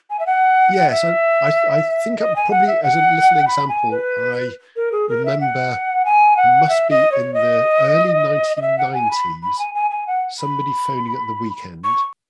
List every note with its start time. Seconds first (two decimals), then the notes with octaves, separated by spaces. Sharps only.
0.10 G#5
0.19 E5
0.26 F#5
0.90 E5
2.19 D#5
2.36 G#5
2.51 F#5
2.67 E5
2.83 F#5
3.47 B5
3.69 G#5
3.91 B4
4.76 A#4
4.92 G#4
5.09 A#4
5.25 E5
5.41 F#5
6.05 G#5
6.37 F#5
6.69 E5
6.90 D#5
7.12 C#5
7.34 D#5
8.57 D#5
8.62 E5
8.78 F#5
8.94 G#5
9.11 B5
9.43 B5
9.59 G#5
9.75 G#5
9.91 G#5
10.07 F#5
10.39 B5
11.84 C#6